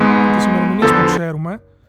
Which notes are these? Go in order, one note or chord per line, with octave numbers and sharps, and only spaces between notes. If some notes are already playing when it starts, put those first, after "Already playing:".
Already playing: G#2 G#3 B3
E2 D3 F3 B3 A4